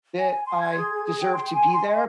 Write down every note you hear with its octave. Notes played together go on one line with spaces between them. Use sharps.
G#5
G#5
C6
G#6
G#4
G#4
G#4
G5
C6
G#5
C6
D#5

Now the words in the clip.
that I deserve to be there